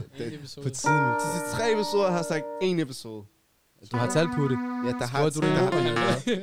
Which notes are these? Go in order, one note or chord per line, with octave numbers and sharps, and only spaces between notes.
D4 A#4
B3
F#3
F4
A#2